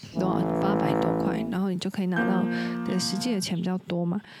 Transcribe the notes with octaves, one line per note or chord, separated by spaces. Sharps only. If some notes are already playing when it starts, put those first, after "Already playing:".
A1 E3
F3 A#3 G6